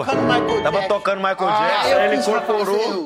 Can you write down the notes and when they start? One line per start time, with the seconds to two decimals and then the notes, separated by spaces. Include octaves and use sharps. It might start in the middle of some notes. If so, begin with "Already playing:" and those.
0.11 D#1 D#3 F#3 G#3 A3 C#5
0.48 A5 A6 C#7 G7
1.84 F#4 C#5 D5 F5 F#5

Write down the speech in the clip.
tocando Michael Tava Jackson. tocando Michael Ah, Jackson, eu ele quis fazer incorporou.